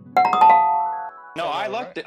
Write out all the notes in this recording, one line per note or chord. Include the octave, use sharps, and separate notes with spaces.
F#5
A#5
D#6
A5
F5